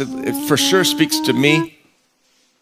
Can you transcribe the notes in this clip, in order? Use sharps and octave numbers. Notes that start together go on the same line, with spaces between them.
C4
C#4
D4
C#4
D4
D#4
E4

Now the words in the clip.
It, it for sure speaks to me